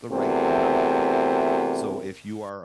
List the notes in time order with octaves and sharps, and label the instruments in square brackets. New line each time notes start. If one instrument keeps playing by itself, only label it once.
[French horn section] E2 C3 A3 C4 F#4 A#4